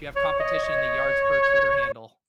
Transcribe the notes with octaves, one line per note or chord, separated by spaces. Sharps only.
C#5
D#5
C#5